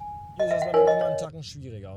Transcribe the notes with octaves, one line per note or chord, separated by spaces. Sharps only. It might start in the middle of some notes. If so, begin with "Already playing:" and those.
Already playing: G#5
D#5
E5
F#5
D#4 A#4 C#5 G#5
D#5
C#5